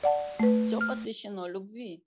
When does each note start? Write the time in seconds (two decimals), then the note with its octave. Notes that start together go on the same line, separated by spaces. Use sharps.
0.04 D5 F#5 A5
0.39 A3 B4
0.81 F6